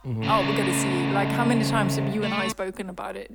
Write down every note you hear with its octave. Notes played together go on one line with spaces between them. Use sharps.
C#3 A3
A3